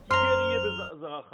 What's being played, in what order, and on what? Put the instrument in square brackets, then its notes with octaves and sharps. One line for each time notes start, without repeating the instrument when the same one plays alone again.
[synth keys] F#2 [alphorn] C5 [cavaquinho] A#5 C6 [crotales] F6 F7